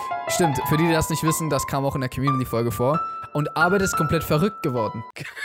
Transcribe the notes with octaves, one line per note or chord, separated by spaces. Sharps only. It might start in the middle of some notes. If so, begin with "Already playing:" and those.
Already playing: G#5 B5 C6
F5
E5
F5
G#5
A5
B5
D6
B5
B5
C6
D6
E6
F6
E6
B5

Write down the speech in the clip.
Stimmt, für die, die das nicht wissen, das kam auch in der Community-Folge vor. Und Arbeit ist komplett verrückt geworden.